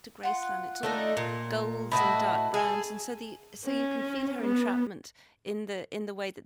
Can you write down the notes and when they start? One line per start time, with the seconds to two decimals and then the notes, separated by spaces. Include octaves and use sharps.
0.23 F4 F#5
0.83 A3 D4 D#4
1.17 A#2
1.92 A2 E4 F#4 B4 D#5 A5
2.54 G#4 A4 G#5
3.66 C#4
4.41 B3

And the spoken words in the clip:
to Graceland, it's all golds and dark browns. And so the so you can feel her entrapment in the in the way that